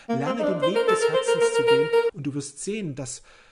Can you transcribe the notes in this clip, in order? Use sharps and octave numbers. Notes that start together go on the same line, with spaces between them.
A#3
C4
D#4
D4
C5
A#4
A4
A#4
C5
A#4
A#4
A#4
A#4
A#4